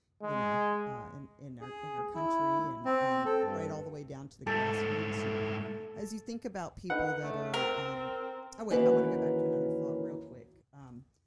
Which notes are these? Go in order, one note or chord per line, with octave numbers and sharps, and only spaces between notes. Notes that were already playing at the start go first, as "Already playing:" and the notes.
G#3
G#4
E4
C4
A4
G2
G#2 A3 A4
D#4 B4 F#5
A3
C4 A#4
D#3 E3 A#3 C#4 F#4 B4